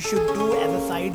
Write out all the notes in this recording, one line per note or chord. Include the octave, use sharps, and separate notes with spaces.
A4
G#4
C#4
C#4
A#3